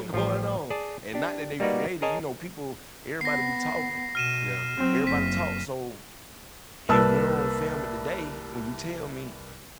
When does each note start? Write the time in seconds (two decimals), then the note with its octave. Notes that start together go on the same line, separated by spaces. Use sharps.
0.13 A1 F3 F4 G4 G5
0.70 G#4 D5 A5
1.14 D4 G4
1.60 G3 A#3 D#4 F#4 B4 D5
2.02 G#4 A#4 C#5 D#5 G#5 A5
3.21 B3 A#6 C7
4.15 B2 F6 D#7 E7
4.78 F#3 C4
5.07 F#1 B6
6.89 C2 A#3 B4 A5 E6